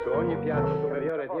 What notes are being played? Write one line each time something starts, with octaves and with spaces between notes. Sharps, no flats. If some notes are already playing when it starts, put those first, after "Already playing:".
Already playing: A#4 B4
F2 C#3 F#3 A#3
C3 D#3 F#3 A4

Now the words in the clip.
Su ogni piatto superiore a cosa.